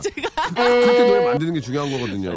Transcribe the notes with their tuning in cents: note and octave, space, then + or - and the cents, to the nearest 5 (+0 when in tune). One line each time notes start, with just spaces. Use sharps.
B3 -25